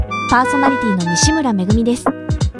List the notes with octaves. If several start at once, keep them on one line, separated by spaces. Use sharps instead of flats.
D6
B4
A5